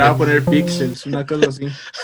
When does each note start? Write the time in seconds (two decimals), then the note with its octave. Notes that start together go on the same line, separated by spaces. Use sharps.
0.01 C3
0.47 F3